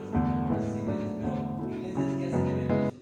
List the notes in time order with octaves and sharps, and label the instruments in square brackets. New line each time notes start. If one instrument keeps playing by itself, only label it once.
[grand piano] E2 D3 A3
A2 G#3 B3 E4
G#2 F#3 A3 D4
E2 D3 A3
B2 A3 E4
C#3 F#3 C#4 E4
F#2 C#3 G#3 B3
C#3 G#3 B3 E4